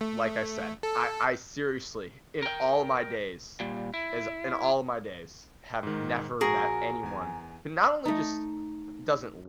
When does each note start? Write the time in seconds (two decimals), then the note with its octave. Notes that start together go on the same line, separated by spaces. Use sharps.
0.01 A3
0.83 A4
2.43 A#4 G5
3.60 A#2 G3
3.94 E4
5.83 G#2 D#3
6.41 A#1 F#4 G#4 A#4 C#6
7.03 E2 G#5
8.05 A3 D#4